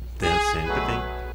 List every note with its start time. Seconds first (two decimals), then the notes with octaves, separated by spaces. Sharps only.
0.22 G#4
0.66 B2 F#3 A3 B4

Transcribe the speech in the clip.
Tem- sempre tem.